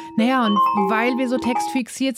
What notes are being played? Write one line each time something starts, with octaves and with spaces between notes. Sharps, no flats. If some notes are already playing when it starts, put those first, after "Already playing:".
Already playing: E4 A#5
C5
E4 C#6
C6
A#5
G4 G#5
E4
E4
A#5
G#5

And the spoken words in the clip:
Naja, und weil wir so textfixiert